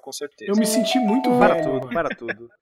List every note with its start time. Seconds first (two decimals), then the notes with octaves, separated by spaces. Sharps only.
0.57 A3 D#5
0.74 E5
0.91 F#5
1.08 A5
1.24 B3 F#5
1.41 E5
1.59 D#5